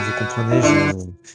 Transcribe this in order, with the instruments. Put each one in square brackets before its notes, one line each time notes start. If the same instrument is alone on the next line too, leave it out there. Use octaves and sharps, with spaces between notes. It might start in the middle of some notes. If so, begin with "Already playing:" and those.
Already playing: [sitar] B2
[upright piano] E4
[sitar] D3 [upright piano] D4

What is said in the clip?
Vous comprenez